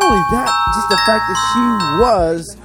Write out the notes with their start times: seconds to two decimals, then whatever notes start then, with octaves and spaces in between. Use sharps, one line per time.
0.01 G#5 C#6 G6
0.46 A#5 E6 G6
0.91 A#5 E6 G6 G#6
0.98 A#6
1.06 G#6
1.35 C6 E6 G6
1.80 A#5 E6 G6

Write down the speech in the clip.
only that, just the fact that she was